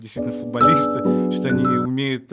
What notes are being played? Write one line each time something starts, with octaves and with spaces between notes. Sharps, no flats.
B3 D4 G#4 D5
B3 D4 G#4 D5 E6
F#3 B3 D4 G#4
F#3 B3 D4 G#4 F#6
E6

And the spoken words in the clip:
действительно футболисты, что они умеют